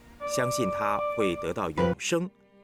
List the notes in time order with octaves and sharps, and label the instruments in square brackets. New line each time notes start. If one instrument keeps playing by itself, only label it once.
[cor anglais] D5
[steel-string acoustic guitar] F2 [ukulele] B4